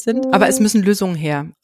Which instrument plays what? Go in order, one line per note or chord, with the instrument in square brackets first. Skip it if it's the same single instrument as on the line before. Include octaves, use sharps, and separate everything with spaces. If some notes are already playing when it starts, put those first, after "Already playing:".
[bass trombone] C4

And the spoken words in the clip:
sind. Aber es müssen Lösungen her.